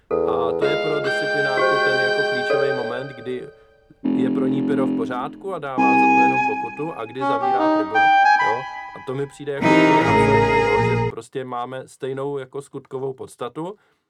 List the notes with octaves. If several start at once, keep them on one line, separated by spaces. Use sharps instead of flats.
E2 A4
G#3 F4 F5
G5 G6
F#4 G4 C5
A4 C#5 D5
F1
C2 G#5
C#4
G4
D#4
G5
G#5
B5
C3 E3 D#4 A#4
A1 A2 C#3 G#4
A#1